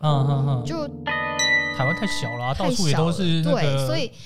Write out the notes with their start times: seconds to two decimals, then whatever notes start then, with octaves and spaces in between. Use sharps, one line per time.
0.09 E2 D3 A#3
1.07 D4 B4 D#5
1.39 B6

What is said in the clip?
嗯嗯嗯，就台湾太小了到处也都是对所以。